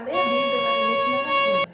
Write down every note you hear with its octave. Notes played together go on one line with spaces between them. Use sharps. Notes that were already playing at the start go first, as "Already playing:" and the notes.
C#5
C#5